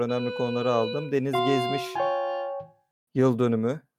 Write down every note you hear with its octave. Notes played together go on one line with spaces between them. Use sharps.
B4
F#4 F5 C6
F4 C#5 G5 G#5